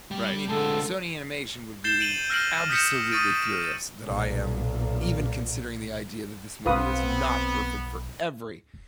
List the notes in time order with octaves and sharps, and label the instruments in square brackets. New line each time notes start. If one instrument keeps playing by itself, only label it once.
[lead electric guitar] G3
[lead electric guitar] D3 G#3 [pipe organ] A4
[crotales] G6 A6 C7 E7 G7
D7 D#7 F#7 G7
E6 F6 A#6 C7 D7 F#7
D#6 G6 A#6 B6 C#7 E7
C#6 D#6 A6 D7 D#7
[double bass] B1 A#2
[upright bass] B1 [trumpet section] B3 [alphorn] C4 [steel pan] F4 B4 D#6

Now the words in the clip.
Right. I mean, Sony Animation would be absolutely furious that I am even considering the idea that this movie is not perfect for every